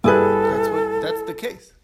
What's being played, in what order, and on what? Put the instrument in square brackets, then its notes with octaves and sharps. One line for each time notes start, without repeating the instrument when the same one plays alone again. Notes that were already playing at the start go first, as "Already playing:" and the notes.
[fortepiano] G2 [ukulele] E4 G#4 B4 [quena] A4